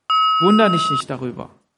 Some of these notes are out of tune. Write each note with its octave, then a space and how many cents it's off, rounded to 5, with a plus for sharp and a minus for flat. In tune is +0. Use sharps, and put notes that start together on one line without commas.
E6 -45